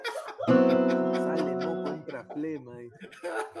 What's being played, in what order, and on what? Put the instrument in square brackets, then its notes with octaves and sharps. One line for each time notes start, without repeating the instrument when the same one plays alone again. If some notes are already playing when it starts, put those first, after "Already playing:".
[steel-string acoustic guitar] F#3 B3 C4 E4